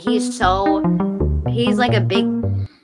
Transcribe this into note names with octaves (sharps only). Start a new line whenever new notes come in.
B3
G1
D#4
F3
G3
D2
B2
G#3
A#2
A#3
G2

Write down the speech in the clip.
He's so he's like a big